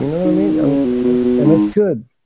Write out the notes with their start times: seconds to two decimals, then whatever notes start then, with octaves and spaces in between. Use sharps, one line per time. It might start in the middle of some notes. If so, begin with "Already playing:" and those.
0.25 D#3
0.65 C#3
0.84 B2
1.04 B2
1.24 B2
1.44 G#2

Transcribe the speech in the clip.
You know what I mean? I'm, and, it, and it's good.